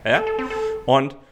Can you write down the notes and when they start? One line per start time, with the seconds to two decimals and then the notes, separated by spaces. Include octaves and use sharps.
0.15 A4
0.27 A4
0.39 C4
0.50 A4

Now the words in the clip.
Ja? Und